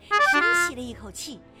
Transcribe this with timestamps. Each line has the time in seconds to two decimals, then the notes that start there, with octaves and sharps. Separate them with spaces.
0.12 G#4
0.19 D5
0.26 G5
0.33 D4
0.41 F4